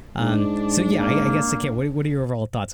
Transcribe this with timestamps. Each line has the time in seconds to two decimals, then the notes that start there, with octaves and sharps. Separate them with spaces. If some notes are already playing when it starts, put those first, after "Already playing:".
0.19 G#2 D4
0.92 A#3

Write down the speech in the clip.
Um, so yeah, I, I guess like, yeah, what what are your overall thoughts?